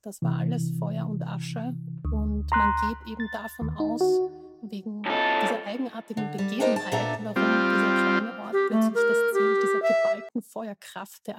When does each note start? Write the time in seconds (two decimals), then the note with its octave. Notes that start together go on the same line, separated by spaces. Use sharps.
0.22 C3 E3
2.05 D2
2.52 A#5 C6 F#6
3.20 A6
3.62 D#2
3.80 D#4
4.01 F#4
5.06 F#2 A4 A5
6.17 D3
6.38 G3
6.60 D4 D#4 G4 A#4 C5 D#5
6.76 A5
6.92 A#2 B3 D4 A4 E5 A#5
7.36 G3 C4 F4
8.53 G4
8.72 A3
8.95 A#4
9.34 G4
9.82 E5